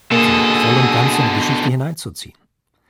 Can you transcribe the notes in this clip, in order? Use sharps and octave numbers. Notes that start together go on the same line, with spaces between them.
B2 D3 A#3 G#4 A4 D#6